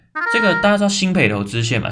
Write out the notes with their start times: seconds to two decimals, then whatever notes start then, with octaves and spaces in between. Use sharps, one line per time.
0.15 D#4
0.21 F4
0.26 A#4